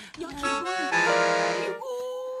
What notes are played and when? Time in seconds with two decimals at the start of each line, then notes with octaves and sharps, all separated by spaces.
0.43 C#4 A4 C#5 E6
0.65 F#4 C#5
0.92 E3 F3 G#3 G#5 A5
1.06 F4 A#4 D5